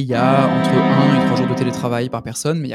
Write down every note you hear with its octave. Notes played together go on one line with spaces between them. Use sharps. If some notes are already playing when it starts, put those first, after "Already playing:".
E3 G3 B3 C4 D#4 E4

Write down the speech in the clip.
il y a entre 1 et 3 jours de télétravail par personne, mais il y